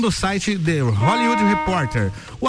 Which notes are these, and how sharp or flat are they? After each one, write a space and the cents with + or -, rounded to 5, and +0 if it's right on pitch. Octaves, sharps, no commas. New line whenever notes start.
D#4 -15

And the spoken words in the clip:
do site The Hollywood Reporter. O